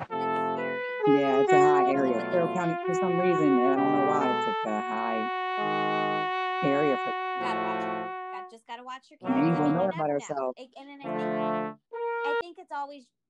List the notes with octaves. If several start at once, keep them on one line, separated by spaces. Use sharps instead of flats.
C3 F3 A3 A4
B4
G#4
F#4
B2 F#3 A3 F4
F#4
B2 G#3 G4
A4
F#4
D#3 G#3
A2 F3 A3
B2 F#3 A#3
D3 F3 A3
A#4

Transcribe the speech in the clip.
that's scary. yeah, it's a high area. Carroll County, for some reason, I don't know why, it's like a high area for. You gotta watch your got just gotta watch your kids. You I mean, know about never herself. know. It- and then I think I think it's always